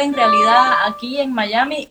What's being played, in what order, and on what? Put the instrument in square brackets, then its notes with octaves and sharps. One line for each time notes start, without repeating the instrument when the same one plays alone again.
[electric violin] D5